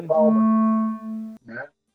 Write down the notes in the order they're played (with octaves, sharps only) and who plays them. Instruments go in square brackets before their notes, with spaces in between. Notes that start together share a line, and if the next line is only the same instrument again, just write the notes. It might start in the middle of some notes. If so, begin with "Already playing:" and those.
[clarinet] A3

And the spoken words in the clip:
Palma, né?